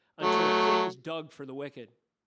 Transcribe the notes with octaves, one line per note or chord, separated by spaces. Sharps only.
F#3 A3